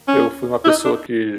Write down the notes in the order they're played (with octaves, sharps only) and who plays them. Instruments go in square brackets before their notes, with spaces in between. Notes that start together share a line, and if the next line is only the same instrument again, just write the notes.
[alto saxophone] C#4
E4
D#4
D4